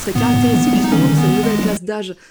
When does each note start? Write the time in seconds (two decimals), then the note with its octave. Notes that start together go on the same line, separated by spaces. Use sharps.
0.15 G#2 B3
0.34 G#2
0.54 D#3
0.73 F#3
0.84 D#4
0.92 D#3 C#4
1.02 C#3
1.11 D#3
1.18 B3
1.43 G#3
1.59 F#3